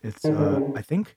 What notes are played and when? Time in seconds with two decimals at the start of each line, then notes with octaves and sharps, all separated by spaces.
0.24 D#3
0.39 D3
0.52 C#3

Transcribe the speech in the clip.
It's uh I think